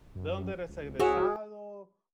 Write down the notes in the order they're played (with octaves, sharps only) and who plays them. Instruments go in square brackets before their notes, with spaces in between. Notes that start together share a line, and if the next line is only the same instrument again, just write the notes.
[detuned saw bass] F#2
C#2
[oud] E4 F#4 C#5 [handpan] G#4